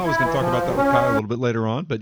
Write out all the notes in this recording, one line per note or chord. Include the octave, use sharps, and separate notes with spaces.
E4
E3
F3
G2
C#4
C#4